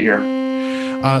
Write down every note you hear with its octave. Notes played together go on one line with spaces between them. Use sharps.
C4